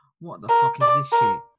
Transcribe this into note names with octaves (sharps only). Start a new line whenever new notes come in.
A#4
D5
A#4